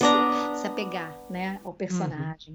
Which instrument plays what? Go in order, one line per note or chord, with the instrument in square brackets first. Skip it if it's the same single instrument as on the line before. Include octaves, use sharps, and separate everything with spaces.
[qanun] B3 D4 A#5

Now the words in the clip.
se, se apegar, né, ao personagem uhum.